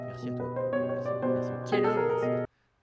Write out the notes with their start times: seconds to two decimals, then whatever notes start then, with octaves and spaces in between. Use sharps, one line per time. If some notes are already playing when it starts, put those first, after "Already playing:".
Already playing: B2 D#5 E5
0.23 B2
0.40 B4
0.56 C5
0.73 B2 C#5
0.89 C#5
1.05 D5
1.22 B2 C5
1.72 B2 G#4
1.84 A4
1.97 A#4
2.10 A#4
2.22 B2 D#5